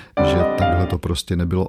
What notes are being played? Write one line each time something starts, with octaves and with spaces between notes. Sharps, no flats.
D3 G3 C4 D5
D#5
F5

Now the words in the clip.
že takhle to prostě nebylo.